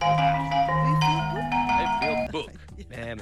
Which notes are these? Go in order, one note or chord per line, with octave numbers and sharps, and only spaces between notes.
D#3 F5 G#5
C#4 F5 G#5
C#4
C#4 F5 G#5
D#3
D#3
D#3 F#5 A#5
G#3
B3
B3 F#5 A#5
G#3 F#5 A#5
G#3 F#5 A#5
A#3 D#5 F#5